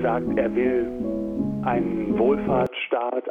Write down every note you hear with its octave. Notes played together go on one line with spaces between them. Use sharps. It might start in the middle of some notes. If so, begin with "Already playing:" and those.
Already playing: E3 B3 F#4
G#3 C#4 E4
B3 F#4 E5
G#3 B3 E4 C#5
C#3 G#3 C#4
F#3 C#4 E4
G#3 B3 G#4
C#3 F#3 C#4 G#4 C#5